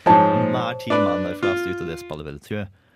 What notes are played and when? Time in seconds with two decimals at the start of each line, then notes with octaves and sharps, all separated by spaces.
0.06 G#2 F3 C5 C#5 A5
0.90 D4 B4 D5
1.43 F4